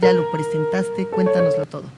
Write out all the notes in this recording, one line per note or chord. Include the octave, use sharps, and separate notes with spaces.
A#4
A4
C#5
C#5